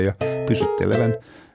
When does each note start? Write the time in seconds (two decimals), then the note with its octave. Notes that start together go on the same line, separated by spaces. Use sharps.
0.21 C3 A4 D#5 E5
0.60 G#4 A#4
0.91 A4 C5 C#5 E5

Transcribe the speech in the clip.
ja pysyttelevän,